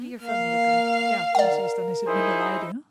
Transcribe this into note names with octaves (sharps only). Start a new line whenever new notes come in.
A#3 F5 F6
A#4 D5 F#5
D#4 E4 G#4 C5